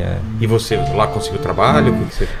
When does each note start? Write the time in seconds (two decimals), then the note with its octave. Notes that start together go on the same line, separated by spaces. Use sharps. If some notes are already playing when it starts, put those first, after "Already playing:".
0.22 A2
0.71 C#2 C#3 A4 F5
1.31 G#1 D3
1.67 E2 A2 D3 F3 A3 F4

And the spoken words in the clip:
Yeah. E você lá conseguiu trabalho? O que, que você...